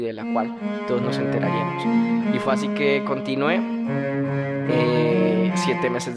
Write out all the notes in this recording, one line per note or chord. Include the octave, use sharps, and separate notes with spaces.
A#3
G#3
C#3
F3
A#3
G#3
G#3
A#3
C#3
C#3
D#3
F#3
F3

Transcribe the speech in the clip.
de la cual todos nos enteraríamos. Y fue así que continué. Eh, siete meses